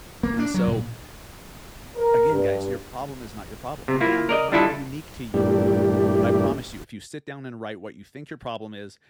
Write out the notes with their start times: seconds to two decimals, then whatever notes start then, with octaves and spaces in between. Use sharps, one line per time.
0.23 A#3
0.39 D4
0.54 F#3
0.67 A#2
1.96 A#4
2.31 G2
3.88 C3
4.00 A#3 E4 F4
4.29 A#4 D5 D#5
4.52 G3 D4 E4 F4 A4 D#5
5.34 G2 A#2 E3 A3 D4 G4